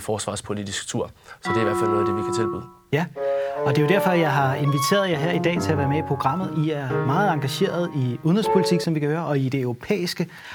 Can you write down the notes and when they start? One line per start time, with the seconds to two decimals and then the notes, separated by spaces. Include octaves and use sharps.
1.45 F#3 F4 B5 C#6 E6
3.16 C#3
3.55 D3
3.93 D4
4.10 G3
4.38 G2
4.64 C#6
5.13 C#3
5.33 F3
5.56 G2
5.76 F#2
6.26 E6
6.42 D#3
6.90 D#3 G#4
8.43 A4 C#5 A5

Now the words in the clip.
forsvarspolitisk tur. Så det er i hvert fald noget af det, vi kan tilbyde. Ja, og det er jo derfor, jeg har inviteret jer her i dag til at være med i programmet. I er meget engageret i udenrigspolitik, som vi kan høre, og i det europæiske.